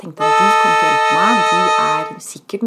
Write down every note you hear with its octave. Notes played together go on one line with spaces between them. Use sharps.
A4 D#5